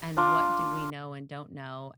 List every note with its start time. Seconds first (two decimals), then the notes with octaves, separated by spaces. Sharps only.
0.17 D4 F4 A#5 D6